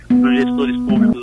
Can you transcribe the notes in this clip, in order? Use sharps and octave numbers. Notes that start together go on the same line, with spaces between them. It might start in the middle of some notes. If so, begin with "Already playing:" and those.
B3
G#3
A#3